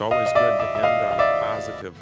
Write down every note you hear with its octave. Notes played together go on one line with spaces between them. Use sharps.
D#5 F5
D#5
D5 E5
D5 E5
E5
D#5 F5
F5
D5 E5